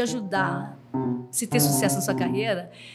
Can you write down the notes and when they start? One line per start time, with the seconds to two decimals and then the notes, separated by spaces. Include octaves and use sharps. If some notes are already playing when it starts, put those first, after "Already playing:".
0.08 D#3
0.36 C#3
0.94 C3
1.03 B2
1.52 D3
1.62 C#3
1.73 C3
1.84 C#3
2.09 C3
2.18 B2
2.27 C3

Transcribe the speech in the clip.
ajudar se ter sucesso na sua carreira